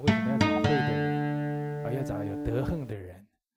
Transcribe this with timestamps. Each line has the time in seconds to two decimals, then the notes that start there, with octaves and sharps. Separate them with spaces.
0.07 A3
0.41 D#4
0.64 D3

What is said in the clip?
为什么要找会的人啊？要找有德行的人，